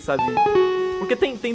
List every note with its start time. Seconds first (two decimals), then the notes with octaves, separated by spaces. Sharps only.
0.19 A5
0.28 A4
0.37 G#5
0.46 G#4
0.55 F#4